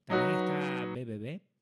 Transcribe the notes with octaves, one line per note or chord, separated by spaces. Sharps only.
F#3 D#4 F#4 B4